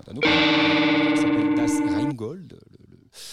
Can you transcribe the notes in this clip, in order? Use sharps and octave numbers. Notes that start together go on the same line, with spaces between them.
D4 D#4 A#4